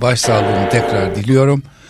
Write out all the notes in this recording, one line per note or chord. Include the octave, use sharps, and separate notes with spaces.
F#4 G4 A4 A#4 D5 F5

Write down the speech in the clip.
başsağlığını tekrar diliyorum.